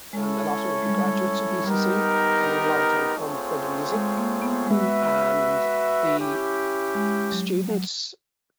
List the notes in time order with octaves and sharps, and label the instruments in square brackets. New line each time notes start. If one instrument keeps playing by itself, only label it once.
[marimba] G#3 [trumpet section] C#4 E4 A4 C#5
[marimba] G#3
G3
[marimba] G3 [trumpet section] B3 D#4 G4 A#4
[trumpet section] A3 C4 F4 G#4 C#5
[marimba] G#3
A#3
B3
[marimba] G#3 [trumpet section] F#4 B4 E5
[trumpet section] C#4 E4 G4
[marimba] G#3
F#3
F#3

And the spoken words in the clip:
and a lot of them would be graduates of UCC, and who a lot of time come for the music, mm. and the students